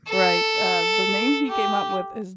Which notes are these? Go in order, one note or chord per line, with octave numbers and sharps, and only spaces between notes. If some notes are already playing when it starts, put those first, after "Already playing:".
A4
G4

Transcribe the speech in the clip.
Right. Uh, the name he came up with is